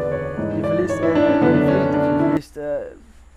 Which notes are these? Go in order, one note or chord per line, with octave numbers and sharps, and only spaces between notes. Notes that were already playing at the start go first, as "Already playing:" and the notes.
Already playing: E2 D3 G#4 B4 D5
C#5
G#2 E3
D5
C#5
E4
D4
C#4
F#2 D3 B3
D4
C#4
D4
E4